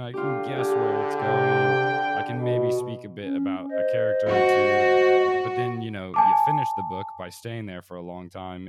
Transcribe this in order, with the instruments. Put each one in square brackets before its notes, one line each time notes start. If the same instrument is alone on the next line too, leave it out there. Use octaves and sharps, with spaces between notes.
[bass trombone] D3 [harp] F4 G4
[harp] G4 G#4
[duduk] C3 [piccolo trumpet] G5
[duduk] B2
[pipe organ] C#4
C5 D#5
[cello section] F#4
[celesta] G#5 A5 D6